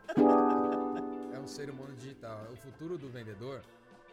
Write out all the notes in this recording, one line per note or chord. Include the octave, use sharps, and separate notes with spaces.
B3 D4 E4 G4 G#4